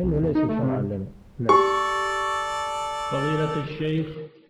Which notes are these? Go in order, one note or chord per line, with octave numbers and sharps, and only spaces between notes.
C2
E2
D#4
A3
C3
G4 A4 D5 C#6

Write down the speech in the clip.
أنه ليس شرعا لنا. نعم. فضيلة الشيخ.